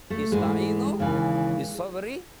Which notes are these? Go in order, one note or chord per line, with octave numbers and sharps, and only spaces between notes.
A3
G#2 E3 G#3
D#2 C#3 E3